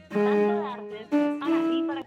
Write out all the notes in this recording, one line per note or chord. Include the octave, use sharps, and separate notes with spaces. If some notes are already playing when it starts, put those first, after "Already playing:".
G#3
D4
E4